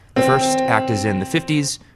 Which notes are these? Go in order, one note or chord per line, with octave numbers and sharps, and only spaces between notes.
C4